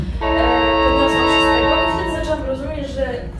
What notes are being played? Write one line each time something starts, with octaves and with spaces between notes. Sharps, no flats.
A3 E4 C#5 D#5 A#5